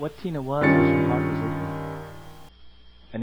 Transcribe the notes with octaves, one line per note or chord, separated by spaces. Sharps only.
G2 D#3 C#4 F4 A6 C#7